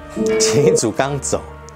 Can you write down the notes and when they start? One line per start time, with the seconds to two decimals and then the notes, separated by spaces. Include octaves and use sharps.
0.16 A3
0.63 A#4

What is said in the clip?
前一组刚走，